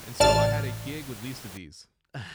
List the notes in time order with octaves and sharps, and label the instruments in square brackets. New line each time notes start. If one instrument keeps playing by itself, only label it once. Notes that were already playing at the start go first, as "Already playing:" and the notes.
[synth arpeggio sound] A1 D5 A5 F6 A6